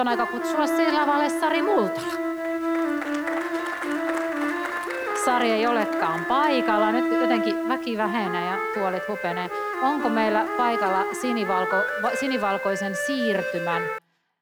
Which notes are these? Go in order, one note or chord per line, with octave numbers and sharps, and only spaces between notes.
G#4
F4
E4
D4
E4
F4
D4
E4
F4
E4
D4
E4
F4
E4
E4
E4
D4
D4
E4
F4
E4
F4
D4
E4
D4
F4
F4
C5
G#4
E4
D4
E4
G#4
F4
E4
F4
G#4
A4
C5
D5
C5
A4
F4
G#4
F4
D4
E4
G#4
G#4
F4
G#4
F4
G#4
G#4
A4
B4
D5
D5
C5
C5
C5
D5
D5
D5
C5
C5
A4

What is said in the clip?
on aika kutsua sillä lavalle Sari Multala. Sari ei olekaan paikalla. Nyt jotenkin väki vähenee ja tuolit hupenee. Onko meillä paikalla sinivalko, sinivalkoisen siirtymän